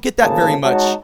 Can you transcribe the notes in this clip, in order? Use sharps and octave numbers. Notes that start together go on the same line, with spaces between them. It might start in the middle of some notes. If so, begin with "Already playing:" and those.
G#1 A2 C#3 A#3 A5
G#3 D#4 F#4 C#5 A5